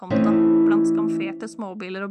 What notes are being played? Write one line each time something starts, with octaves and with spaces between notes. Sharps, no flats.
E3 A3 C4 C#4 D#4